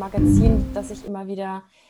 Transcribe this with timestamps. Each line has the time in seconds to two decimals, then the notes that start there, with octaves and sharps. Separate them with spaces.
0.17 G2
0.27 G3
0.36 C#3
0.46 C4